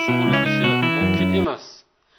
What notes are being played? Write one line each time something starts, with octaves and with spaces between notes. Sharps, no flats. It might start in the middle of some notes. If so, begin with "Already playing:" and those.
Already playing: E4
B2
C#2
C#4
C#2 D#4
B2 F#4
E3 E4
F#2
F#2